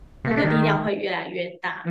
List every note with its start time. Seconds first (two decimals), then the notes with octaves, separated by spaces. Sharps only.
0.25 C3
0.31 A3
0.37 D4
0.44 D#3